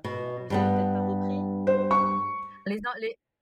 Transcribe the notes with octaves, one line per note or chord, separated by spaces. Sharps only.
B2
G2 G3 B3
C5
C#6